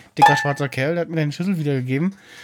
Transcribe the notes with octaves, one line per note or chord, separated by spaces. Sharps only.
G#5 A5